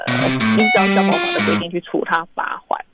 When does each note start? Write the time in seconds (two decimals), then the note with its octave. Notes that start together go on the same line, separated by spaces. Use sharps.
0.08 B2
0.21 C3
0.40 A2
0.60 F#5
0.76 G3
1.12 F4
1.39 G#2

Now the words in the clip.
依照消保法的规定去处他罚款。